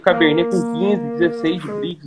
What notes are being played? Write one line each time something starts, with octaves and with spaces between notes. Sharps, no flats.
A#3
G#3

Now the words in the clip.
Cabernet com 15, 16 de bricks,